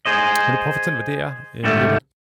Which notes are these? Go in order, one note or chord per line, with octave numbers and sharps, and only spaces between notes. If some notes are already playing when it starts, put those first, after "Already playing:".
G#4 C5 D#5
G#2 D3 D#3 G3 A3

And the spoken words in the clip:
Vil du prøve at fortælle, hvad det er, øh, Jette?